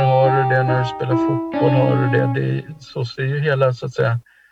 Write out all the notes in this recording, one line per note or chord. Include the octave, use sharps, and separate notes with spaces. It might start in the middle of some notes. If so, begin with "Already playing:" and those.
Already playing: G4
D#4
D#4
E4
C#4 D4